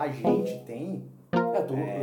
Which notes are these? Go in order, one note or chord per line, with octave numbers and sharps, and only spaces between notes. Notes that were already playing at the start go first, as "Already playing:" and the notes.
F3 G#3 B3
F3 A#3 F4 A#4